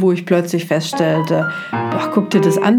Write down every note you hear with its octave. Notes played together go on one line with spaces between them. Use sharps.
C#4
B5
F6
A#2
D#4
G3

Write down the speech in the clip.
wo ich plötzlich feststellte, boah, guck dir das an,